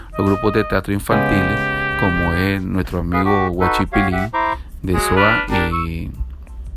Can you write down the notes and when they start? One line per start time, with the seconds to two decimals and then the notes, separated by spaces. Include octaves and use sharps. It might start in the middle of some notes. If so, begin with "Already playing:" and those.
0.14 D#5
1.11 C#3 G#3 B3 G4
3.13 G#4 B4 F5
3.25 F#4 G4 D6
3.60 D#4 F#4 A4 B4
3.93 F#4 G4 C#5 F5
4.12 G4 E5 F#5
4.34 E4 C5 A#5 D6
4.94 F#3 G#3
5.17 D4 B4 F6
5.51 D4 G4 A#4
5.73 C#6 E6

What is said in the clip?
los grupos de teatro infantiles, como es nuestro amigo Huachipilín de SOA y